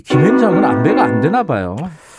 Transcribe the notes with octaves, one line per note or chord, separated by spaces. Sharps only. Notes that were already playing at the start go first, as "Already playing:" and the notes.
C4 D#4 F#4 B4
A3
C4 D#4 F#4 B4
A3
C4 D#4 F#4 B4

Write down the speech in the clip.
김앤장은 안배가 안 되나 봐요.